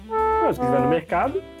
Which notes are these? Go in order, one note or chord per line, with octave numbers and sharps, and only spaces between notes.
A4
B3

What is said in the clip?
Mas se estiver no mercado,